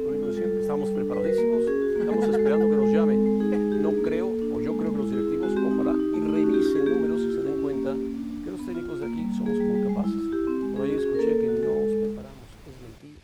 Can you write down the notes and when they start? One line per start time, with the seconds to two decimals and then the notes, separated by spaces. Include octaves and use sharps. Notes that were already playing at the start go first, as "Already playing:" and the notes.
Already playing: C4 A4
0.09 G#3
0.23 F4
0.37 G3 A4
0.52 G3
0.65 G3
0.81 G3
0.95 D4
1.09 G3 B4
1.24 F#4 A#4
1.38 A#3
1.53 F#4
1.67 C#4 G#4
1.82 F#4
1.96 A#3
2.10 G#3 A4
2.25 F#4
2.33 A4
2.39 G#3
2.53 G#3 A4
2.68 G#3
2.83 G#3
2.97 G#3
3.11 C4
3.26 G#3
3.40 D#4 G#4
3.54 G#3
3.69 D#4 G4
3.83 D4 G#4
3.98 A#3
4.05 A4
4.12 A#3
4.27 A#3
4.42 D4
4.56 A#3
4.70 G#3
4.84 G#3
4.99 E4
5.13 E4 G#4
5.28 C4
5.43 G#3 F#4
5.57 C4 G4
5.71 D#4
5.85 D#4
6.00 D#4
6.14 A3
6.29 D#4
6.36 G4
6.43 C#4 F#4
6.54 G4
6.57 F4
6.65 G4
6.72 C#4 G#4
6.86 A#3 G4
7.01 A#3
7.15 F4
7.29 E4
7.45 C#4
7.59 C#4
7.73 A#3
7.88 C#4
8.02 A#3
8.17 D4
8.31 D4
8.46 D4
8.59 B3
8.74 F4
8.89 F4
9.03 A#3
9.18 G3
9.32 A#3
9.46 A#3 G#4
9.60 G3
9.75 G3
9.89 G#3
10.04 E4
10.18 E4
10.32 E4 G4
10.47 C4
10.62 G#3
10.76 C#4 G#4
10.91 F#4
10.98 G#4
11.05 C#4
11.15 A#4
11.19 A#3 A4
11.34 A#3
11.48 F#4
11.63 G#3 A4
11.77 G#3